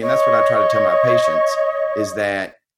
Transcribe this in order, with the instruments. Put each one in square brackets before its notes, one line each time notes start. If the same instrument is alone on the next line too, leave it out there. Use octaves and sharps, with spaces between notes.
[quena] C#5 [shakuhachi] D#5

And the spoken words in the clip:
and that's what i try to tell my patients is that